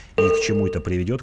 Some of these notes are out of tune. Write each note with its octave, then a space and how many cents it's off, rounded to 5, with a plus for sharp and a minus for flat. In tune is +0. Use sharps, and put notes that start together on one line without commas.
A4 +40